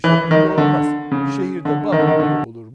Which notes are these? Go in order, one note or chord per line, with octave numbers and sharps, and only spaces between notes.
E3
D#3
D3
C#3
D3
D#3
D3
D#3
D3